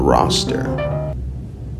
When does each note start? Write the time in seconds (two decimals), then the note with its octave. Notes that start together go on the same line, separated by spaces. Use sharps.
0.09 F2
0.28 G3 G4
0.47 C3 A#4
0.65 D2 C5
0.78 D5
0.85 D2
0.91 D#5